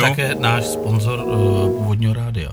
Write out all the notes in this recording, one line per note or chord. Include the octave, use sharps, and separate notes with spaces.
D#2 G#2 G#3
B2 A#3 E4 F#4